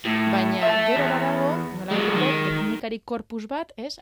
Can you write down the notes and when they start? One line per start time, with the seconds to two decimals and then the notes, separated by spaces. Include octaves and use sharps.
0.05 A2
0.63 A4 E5
0.96 E2
1.91 F#3 G#3
2.16 D#3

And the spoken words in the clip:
Baina gero badago, nolabaiteko teknikari korpus bat, ez?